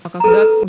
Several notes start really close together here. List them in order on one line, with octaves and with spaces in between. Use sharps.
A#5 A4 B4